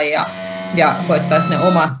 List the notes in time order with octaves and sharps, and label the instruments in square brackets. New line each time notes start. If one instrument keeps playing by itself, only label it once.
[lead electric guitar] F#3 E5
C#3 F3
[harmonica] E6
[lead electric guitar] D#4